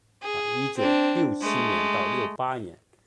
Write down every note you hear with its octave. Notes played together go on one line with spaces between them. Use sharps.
G#4
C4 D4
G#3 A3